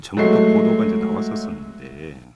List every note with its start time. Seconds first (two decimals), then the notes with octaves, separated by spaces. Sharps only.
0.17 F#3 G#3 A3 C7